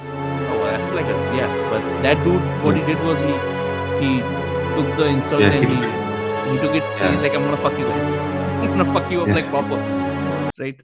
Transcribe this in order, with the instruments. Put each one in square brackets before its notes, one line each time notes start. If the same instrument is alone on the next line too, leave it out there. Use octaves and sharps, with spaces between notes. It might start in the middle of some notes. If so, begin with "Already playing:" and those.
Already playing: [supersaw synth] F2 C#3 A4
C#5
F#2 C#3 B4
G#4
F2 C#3 A4
F#2 C#3 B4
C#5
F#2 C#3 B4
F2 C#3 B4
A4
F#2 D3
F#4
G#2 A4
C#5
G#2
B4
F#2 D3 A4
D4
F#2 C#3 C#4
G#2
C#4
F#2
D3
B3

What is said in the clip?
Oh, well, that's like a yeah. But that dude, what Yeah. he did was he he took the insult Yeah, he and took- he he took it saying Yeah. like I'm gonna fuck you guys. I'm gonna fuck you up Yeah. like proper, right?